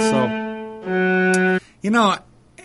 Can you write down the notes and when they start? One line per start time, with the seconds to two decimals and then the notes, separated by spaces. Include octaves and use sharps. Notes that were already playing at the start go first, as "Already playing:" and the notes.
Already playing: A3
0.86 F#3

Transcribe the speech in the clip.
So, you know,